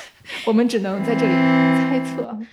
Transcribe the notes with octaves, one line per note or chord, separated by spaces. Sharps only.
E3 C4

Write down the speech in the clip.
我们只能在这里猜测。